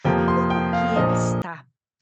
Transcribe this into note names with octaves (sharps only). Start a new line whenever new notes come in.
F2 C3 F3 A#3 G5
C6
G5
F5
A#1 A#2 F3 A#3 D#5